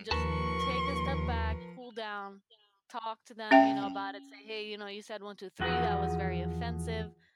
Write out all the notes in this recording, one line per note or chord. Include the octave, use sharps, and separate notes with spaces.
D#2 F3 A#4 B4 A5 C#6
C#4 E5 G5
E2 F3 F#4 G#4 F#5 A#5